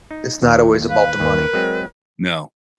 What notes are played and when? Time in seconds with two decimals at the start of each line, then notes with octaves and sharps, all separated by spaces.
0.11 D#4
0.42 D#2
0.90 B4 F5
1.20 D#2 A#4
1.53 F#3 G#3 C4